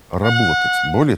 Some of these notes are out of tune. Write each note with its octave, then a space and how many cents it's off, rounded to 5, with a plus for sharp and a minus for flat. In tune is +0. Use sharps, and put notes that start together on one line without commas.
F#5 -25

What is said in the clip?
работать. Более